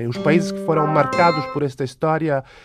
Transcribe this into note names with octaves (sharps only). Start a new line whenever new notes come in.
G3
C4
C5